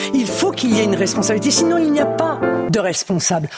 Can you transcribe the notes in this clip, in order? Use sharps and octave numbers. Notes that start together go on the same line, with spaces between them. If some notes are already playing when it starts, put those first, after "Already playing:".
Already playing: G3 D4 A4
A2 F3 A3
A2 G3 A#3 E4
A2 G3 D4
F3 A#3 F4 A4
A#2 A3 E4 G4
A2 F3 C4 F4 A4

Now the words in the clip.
Il faut qu'il y ait une responsabilité, sinon il n'y a pas de responsable.